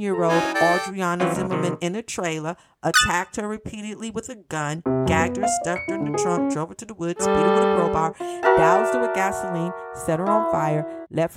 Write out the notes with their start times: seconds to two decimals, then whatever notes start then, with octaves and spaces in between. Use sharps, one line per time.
0.13 A4 A#5
0.29 F#3 C#4 D#4 E4 G#5
0.54 G4 A4 D5 G5
1.20 E3 F#3 C4 C#4 F4
1.35 C#2
1.51 C3 D#3
2.94 D#6 F#6 A6 E7
4.86 C3
5.06 F#2
5.19 B3
5.43 F5
5.61 D5
5.76 C#7
5.88 E4
6.00 D3
6.14 G#4
6.37 C#4
7.18 G3 A4
8.20 F4
8.43 F#4 A#4 E5 A5
8.75 D5
10.26 E4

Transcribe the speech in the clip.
year old Adriana Zimmerman in a trailer, attacked her repeatedly with a gun, gagged her, stuffed her in the trunk, drove her to the woods, beat her with a crowbar, doused her with gasoline, set her on fire, left